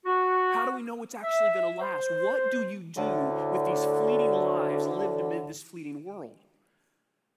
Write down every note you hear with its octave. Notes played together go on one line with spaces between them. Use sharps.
F#4
E5
C5
D2 A2 D3